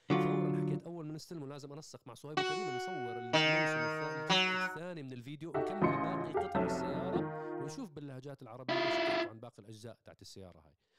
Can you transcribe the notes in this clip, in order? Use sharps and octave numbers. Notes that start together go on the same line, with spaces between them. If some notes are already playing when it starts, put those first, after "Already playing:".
D3 F#3 F4
F#4
D#3
F#3
D#4 F#4 G4 A4 E5
A1 C#3 F4 D#5 C6 C#7
G4 G#4 F5
F1 B1 C3 C#4 A4 E5
D#3 F4
E4 F4